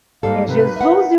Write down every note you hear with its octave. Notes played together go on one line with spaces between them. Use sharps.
G#2 G3 A#3 A4 F5
C3 A#3 D#4 B4
E5 F#5